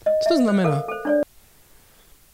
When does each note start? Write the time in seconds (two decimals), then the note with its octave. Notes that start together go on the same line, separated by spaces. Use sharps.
0.06 D#5
0.26 E5
0.48 C5
0.64 A4 A#4 F5
0.88 A4 C5
1.05 D4 C#5 D5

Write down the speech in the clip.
Co to znamená?